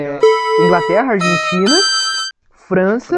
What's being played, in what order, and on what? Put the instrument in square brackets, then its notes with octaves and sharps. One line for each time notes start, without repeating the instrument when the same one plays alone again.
[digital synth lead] A4 [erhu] B5
[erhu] D#5 [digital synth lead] E6
[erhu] G6